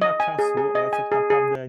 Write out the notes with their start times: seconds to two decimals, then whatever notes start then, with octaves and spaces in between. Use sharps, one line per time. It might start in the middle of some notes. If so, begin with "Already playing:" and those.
0.01 D#5
0.20 G#5
0.39 G#4
0.57 G#4
0.75 D#5
0.93 G#5
1.12 G#4
1.30 G#4